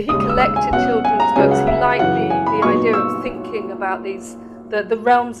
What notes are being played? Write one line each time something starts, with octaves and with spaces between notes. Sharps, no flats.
D#2 C#3 G#3 D#6
D#6
E6
E6
G#5
B2 F#3 C#4 F#5
G#5
A#5
C#2 C#3 F#3 C#4 G#5
F#5
E5
F#2 C#3 E3 F#5
G#5
B5
A#2 F#3 B3 D#4 C#6
E6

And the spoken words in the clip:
he collected children's books. He liked the, the idea of thinking about these the, the realms